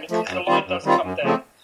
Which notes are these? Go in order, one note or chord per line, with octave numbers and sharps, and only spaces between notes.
F3 A3
F#2
D#3 G3 C4 F4
F#2
D#3 G3 C4 F4
F#2
C#3 F3 A3 C4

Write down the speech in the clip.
the line does come down.